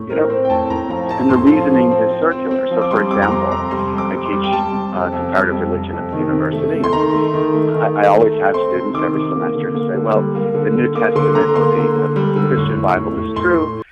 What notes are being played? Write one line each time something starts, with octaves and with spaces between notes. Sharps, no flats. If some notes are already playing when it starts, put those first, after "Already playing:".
Already playing: A2
C4 A#4
C4 C5
G5
A2 A5
A2 A#5
F3 A#5
C4 A5
A2 C6
F3
F3
C4
C4
C4
C4
F3
D6
G3 C6
F2 D6
A#5
C3 C6
F2 A#5
G3 C6
F2
D6
G3
C6
G3
G5
G3 A5
C3
F2
F2
G3
F2
C3
F2
D#3
C3
A3
A3
C6
D#3 A#5
A3
D#3
A3
D#3
A3
A3
A3
C4 C6
C3
D#3 D6
C3
A#3
D3
A#3
D3
G3
A#3
D3
D3
A#3 D6
D3 C6
D3 A#5
A#3 C6
D3
D3
G3
D3
A2
A2
A2
A2
A2 C6
A2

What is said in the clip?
you know, and the reasoning is circular. So, for example, I teach uh, comparative religion at the university, and I, I always have students every semester who say, "Well, the New Testament or the, the the Christian Bible is true,